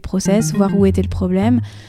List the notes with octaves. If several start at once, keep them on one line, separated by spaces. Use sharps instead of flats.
F3
D#3
G#3
F3
G#2
F2
G#2